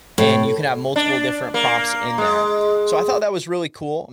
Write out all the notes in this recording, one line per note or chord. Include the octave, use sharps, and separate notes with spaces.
A2
D4
A#3
G#3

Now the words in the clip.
and you can have multiple different prompts in there. So I thought that was really cool.